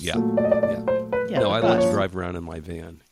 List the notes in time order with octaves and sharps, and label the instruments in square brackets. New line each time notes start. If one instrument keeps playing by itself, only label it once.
[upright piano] A#2 F#3 A3
D5
D#5
D5
D5
C5
B4
C5
F3 A#3 C#4 C#5
C#5